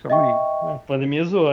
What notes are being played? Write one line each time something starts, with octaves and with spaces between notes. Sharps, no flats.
D#5 E5 G5 C#6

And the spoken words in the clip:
Calma aí. É, pandemia zoou.